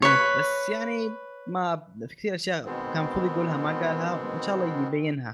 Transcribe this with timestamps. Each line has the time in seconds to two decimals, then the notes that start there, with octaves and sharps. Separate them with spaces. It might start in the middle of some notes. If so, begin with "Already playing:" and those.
0.02 B4 C#5
2.66 B2 D#3 G#3 B3 C4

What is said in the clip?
بس يعني ما في كثير أشياء كان المفروض يقولها ما قالها إن شاء الله يبينها